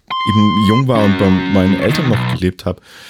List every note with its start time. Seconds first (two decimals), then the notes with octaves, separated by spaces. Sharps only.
0.11 C6
0.96 C#4 F#4
1.89 D2 D#3
2.13 B1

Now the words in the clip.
eben jung war und bei meinen Eltern noch gelebt habe,